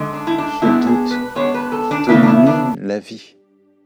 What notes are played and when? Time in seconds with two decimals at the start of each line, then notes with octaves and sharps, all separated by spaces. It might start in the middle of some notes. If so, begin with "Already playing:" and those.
Already playing: D3 G#3
0.13 D4
0.27 E4
0.38 D4
0.62 B2 G#3 B3 D4 E4
0.87 G#4
1.11 B4
1.35 B2 G#3 B3 D4 C#5
1.54 B4
1.72 A4
1.91 D4
2.09 C#3 E3 B3 D4 E4
2.23 D4
2.28 E4
2.46 D4